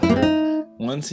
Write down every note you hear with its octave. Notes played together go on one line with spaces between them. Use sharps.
E4
A#3
C4
D#4